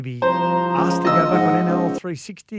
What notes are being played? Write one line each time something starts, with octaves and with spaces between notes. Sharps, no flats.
C2 F3 C5 A#5
C#2
A#1 D#5 E6
G#2 F#5
C#2 C5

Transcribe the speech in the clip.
he be asked to go back on NRL 360